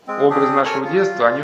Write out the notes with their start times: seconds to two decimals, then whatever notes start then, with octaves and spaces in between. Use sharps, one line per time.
0.07 G#3 C4
0.30 C4 D4 G4 G#4
0.65 A4 A#4 C#5 G#5
0.84 F4